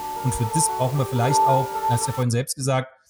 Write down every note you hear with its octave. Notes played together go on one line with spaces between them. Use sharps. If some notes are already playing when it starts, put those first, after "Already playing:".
Already playing: F#3 A#3 D4
A#4
A4
F#4
G4
A#4
G3 D4 A4
A#4
A4
A4